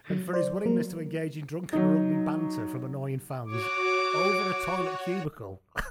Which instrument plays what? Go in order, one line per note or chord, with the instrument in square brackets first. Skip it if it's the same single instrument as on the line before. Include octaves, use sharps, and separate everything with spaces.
[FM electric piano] F#3
C5 D5
F#3 A#3 A#4
[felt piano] F#3 D#4
[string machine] F#4 C#5 [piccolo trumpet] D6